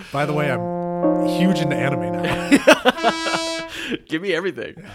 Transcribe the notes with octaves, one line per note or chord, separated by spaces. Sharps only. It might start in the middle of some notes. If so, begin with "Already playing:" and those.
F3
D#4 C#5
E4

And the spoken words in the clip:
By the way, I'm huge into anime now. Give me everything.